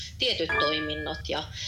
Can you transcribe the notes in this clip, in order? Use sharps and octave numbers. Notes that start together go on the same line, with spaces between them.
D6 G#6 A6 D7